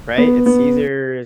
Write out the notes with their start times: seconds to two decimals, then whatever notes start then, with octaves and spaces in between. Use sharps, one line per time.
0.18 B3
0.46 B3